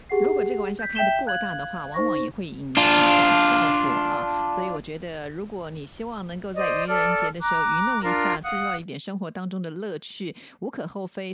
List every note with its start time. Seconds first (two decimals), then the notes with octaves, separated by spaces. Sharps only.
0.09 G4 G#4 F#5 C7
0.79 G6 B6
0.95 E5 G5 G6 B6 E7 G7
1.26 F5 F#6 G#6 F#7
1.94 D#4 C5 C#6 A#6
2.77 D4 F4
6.54 C5 D5 D#5
6.88 A4 D5 F6
7.41 A#5 D6 F#6
8.03 D4 F4 A#4
8.43 F5 F#5 D#6